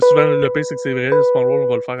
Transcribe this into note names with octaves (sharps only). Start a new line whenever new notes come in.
B4
B4